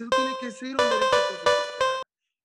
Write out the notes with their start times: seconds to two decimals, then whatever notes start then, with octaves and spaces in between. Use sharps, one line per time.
0.12 C5
0.79 B4 D5
0.91 C5
1.02 C5
1.13 B4 D5
1.47 B4 D5
1.81 C5